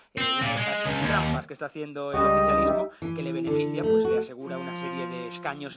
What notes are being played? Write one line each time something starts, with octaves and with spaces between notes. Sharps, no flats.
C4
A#2
G#3
C#2
D#2
C#2 G3 G4 D#5 F#5 C#6
D#4 G4 E5
E3
D3
A3
F#4
F3